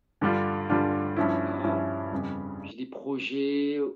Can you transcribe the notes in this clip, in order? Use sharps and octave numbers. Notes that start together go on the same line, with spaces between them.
G2 D3 G3 D4 F4
G2 D3 G3 D4 F4
G2 F3 C#4 E4
G2 F3 C#4 E4
F2 C#3 G3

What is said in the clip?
Euh, voilà. J'ai des projets